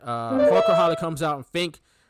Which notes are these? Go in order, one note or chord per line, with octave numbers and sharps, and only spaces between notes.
C4
D5
A#4
E5